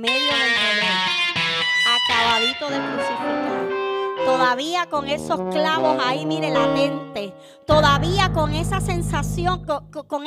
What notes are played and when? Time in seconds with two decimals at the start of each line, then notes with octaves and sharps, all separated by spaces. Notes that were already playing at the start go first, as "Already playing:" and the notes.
0.08 C5
0.32 A#3
0.58 G#3
0.82 F#3
1.08 F4
1.36 E3
1.62 B5
2.10 F2
2.31 F5
2.69 C#3 A3 C#4
2.98 B2 C#5 A#5
3.19 B2 C4 D4
3.49 G4
3.71 C5
4.18 E3 C5 B5
4.94 D#2
5.33 F#3
5.74 C3
6.07 D#3
6.55 C#4
7.71 G#1 A#2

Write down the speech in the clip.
medio del dolor, acabadito de crucificar, todavía con esos clavos ahí, mire, latente, todavía con esa sensación, con,